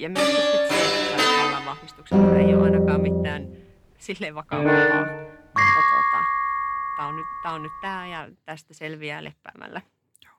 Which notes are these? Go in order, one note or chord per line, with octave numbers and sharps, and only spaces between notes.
C#4 D4 D5
G2 F#3 E4
B3 D#4 A4
F2 G3 F#4
D3
D#3 D4
C#6 D6 G#6 A#6 C7